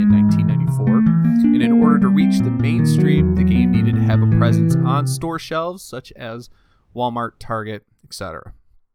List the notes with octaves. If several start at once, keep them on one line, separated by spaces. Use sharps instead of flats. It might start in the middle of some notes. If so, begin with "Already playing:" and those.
Already playing: G#3
G#2
E3
C3
C3
A3
E3
A#3
D4
A#3
G3
G3
C4
A#2
A#2
D#3
F#3
E2
F#3
B3
A2
A2
A2
E3
E3
C3